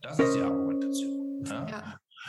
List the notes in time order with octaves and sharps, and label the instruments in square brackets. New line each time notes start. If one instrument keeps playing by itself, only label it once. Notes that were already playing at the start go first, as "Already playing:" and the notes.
[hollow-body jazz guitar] C#4 A#4 C5 D#5